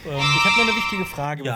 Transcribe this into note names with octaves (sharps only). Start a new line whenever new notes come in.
A#5 C6 D6 E6